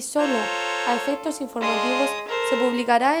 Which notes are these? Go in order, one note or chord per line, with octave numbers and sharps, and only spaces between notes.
F4 A4 C5 C#5 A#5
G#3 D4 F5 C6 D#6
A4 A#4 C5